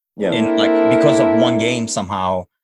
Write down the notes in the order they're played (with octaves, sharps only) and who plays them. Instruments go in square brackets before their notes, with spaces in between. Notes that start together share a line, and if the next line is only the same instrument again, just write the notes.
[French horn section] A#3 C4 D4 E4 A4 A#4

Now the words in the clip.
yeah. in like because of one game somehow